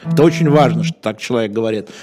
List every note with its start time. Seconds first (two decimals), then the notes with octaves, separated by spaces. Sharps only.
0.04 E3 A3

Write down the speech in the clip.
Это очень важно, что так человек говорит.